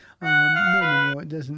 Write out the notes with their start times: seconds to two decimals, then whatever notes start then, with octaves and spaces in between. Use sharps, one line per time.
0.24 F#5
0.55 F5
0.81 B4